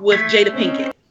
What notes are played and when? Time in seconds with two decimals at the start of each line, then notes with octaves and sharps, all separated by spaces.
0.12 A3 G#6 B6
0.54 C4 C#4 D#4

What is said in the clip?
with Jada Pinkett,